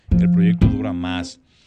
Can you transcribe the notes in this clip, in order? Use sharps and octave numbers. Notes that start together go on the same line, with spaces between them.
F3
C4